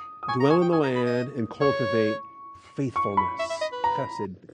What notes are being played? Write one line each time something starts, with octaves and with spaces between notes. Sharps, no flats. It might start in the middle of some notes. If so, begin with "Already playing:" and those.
Already playing: D#6
D#6
G#5 C#6
A#5
G#5 C#6
G5
G#5 D#6
A#5
B5
D#5
C#5 C#6
C#6
B5
E5
E5
D#5
B4
A#5